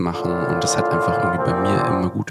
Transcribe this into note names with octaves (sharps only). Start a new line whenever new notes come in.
A#1 A2 D3 F4
F#2 A#2 F3 G3 A#3 C4